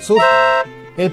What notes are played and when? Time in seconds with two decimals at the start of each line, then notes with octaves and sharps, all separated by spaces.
0.16 A#5
0.19 E5
0.22 C5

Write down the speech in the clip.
sur. El